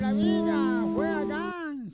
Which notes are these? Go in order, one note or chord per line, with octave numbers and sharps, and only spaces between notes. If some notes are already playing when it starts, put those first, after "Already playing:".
G#3
E4
G4